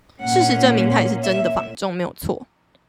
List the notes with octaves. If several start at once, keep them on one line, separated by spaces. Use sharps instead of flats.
A#2 A#3 C#4 F#5
E5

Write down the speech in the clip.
事实证明他也是真的房仲，没有错。